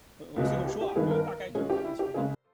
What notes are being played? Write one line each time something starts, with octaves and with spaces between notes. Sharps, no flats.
C#2 B2 G#3
G4
G4
G2 D#3 G#3 B3 G#4
A#4
A#2 G#3 C#4 G#4
G4
E4
G4
C#3 G#3 G#4